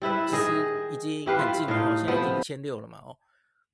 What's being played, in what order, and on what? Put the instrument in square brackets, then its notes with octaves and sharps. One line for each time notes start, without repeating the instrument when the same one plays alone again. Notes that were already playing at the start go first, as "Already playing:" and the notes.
[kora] G3 E4 B4 E5
D#3 G#4 D#5
E4 G4 B4 F5
F4
A2 D#4 F5
C3 F3 B3